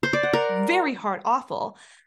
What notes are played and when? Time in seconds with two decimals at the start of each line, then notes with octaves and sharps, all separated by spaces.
0.03 C5
0.13 D5
0.23 F#5
0.33 A#4